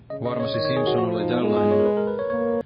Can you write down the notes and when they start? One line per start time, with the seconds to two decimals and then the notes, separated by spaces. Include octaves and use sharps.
0.10 C#3 D#5
0.25 D#5
0.40 C#5
0.54 D#3 C#5
0.65 C#5
0.77 G#4
0.87 F#4
0.98 F3 F#4
1.20 D#4
1.31 B3
1.41 G#3 F4
1.57 G#4
1.71 C#5
1.80 A#4
1.86 B4
1.97 A#4
2.07 B4
2.19 C#5
2.30 A#3 C#5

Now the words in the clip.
varmasti Simpson oli tällainen.